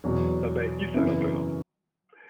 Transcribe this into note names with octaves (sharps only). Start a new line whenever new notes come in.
E2 B2 F#3
F#2 C#3 E3 B3 E4